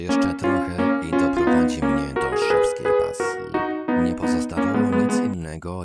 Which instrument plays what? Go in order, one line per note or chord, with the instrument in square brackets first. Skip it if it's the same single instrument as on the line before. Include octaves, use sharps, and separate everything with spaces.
[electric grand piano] A#3 C#4
C#4 F4
A#3 C#4
C#4 F4
F4
B3 D#4
A#3 C#4
F#4 A#4
G#4
A#4
G#4 B4
G#4 B4
F#4 A#4
D#4 F#4
B3 D#4
B3 D#4
A#3 C#4
G#3 B3
G#3 B3
G#3 B3